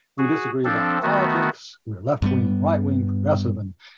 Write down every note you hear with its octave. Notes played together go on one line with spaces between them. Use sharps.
F#4 G#4
F3 C4 D4 A4
D#3 A3 B3 F#4
G2 G3 B3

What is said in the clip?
We disagree about politics. We're left wing and right wing, progressive and,